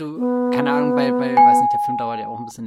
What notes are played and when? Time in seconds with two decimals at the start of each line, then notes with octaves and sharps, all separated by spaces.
0.17 B3
1.37 G#5